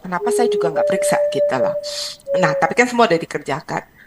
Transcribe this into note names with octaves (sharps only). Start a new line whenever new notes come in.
G#4
D5
C#5